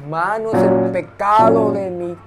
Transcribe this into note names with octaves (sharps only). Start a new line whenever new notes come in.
A#2 F#3 C#4
A#2 F#3 C#4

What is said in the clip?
manos, en pecado de mi